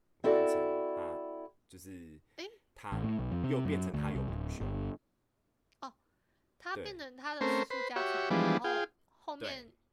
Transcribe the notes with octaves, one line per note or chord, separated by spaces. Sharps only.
C4 E4 F#4 A4 D5
A1
A2
B1
F2
C3
F#2
D2
C2
D1
G1
A3 C4 C#4 A#4 C5
B4 C5
F#4 G4 C#5 E5
E3 F3 G3 G#3 B3 D4
F4 G#4 G5